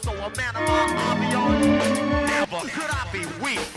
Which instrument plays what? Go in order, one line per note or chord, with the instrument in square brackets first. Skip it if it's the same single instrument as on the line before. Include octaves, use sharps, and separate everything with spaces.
[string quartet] D#4 F4 [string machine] C#6
[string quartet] E2 G#2 [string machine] A5
[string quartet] A3 C4 [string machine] D4 C#5 D5
[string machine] C#6
[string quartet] D4